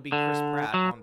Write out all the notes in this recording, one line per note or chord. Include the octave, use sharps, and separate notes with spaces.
D3
F#3